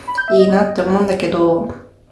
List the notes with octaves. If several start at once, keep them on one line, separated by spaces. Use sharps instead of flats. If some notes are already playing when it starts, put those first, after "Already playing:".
B5
G6
E5
D#5